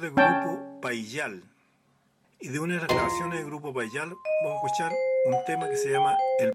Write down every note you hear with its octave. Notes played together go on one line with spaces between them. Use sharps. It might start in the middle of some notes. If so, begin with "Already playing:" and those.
C#4 G5 A5
E2 B2 F4 A#5 C6
C6
D#5
G#5
C5
F#5
G#4
G5
C5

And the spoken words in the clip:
del grupo Payal. Y de una de las grabaciones del grupo Payal vamos a escuchar un tema que se llama El